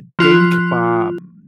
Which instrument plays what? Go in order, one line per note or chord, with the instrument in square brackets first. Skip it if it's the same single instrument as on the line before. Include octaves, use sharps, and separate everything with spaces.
[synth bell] F3 F4 F#6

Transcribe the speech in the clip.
denkbar